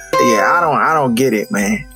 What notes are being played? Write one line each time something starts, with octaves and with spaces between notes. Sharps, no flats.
C5